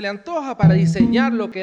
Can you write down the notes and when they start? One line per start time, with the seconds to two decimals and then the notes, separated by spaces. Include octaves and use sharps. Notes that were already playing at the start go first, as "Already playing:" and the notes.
0.63 E3
1.00 A#3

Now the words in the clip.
le antoja para diseñar lo que